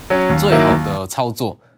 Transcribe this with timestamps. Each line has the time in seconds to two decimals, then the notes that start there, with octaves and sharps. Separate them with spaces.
0.10 F#3 C#4
0.30 D#2
0.50 D#3 F#3 A#3 E4
0.70 D#2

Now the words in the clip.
最好的操作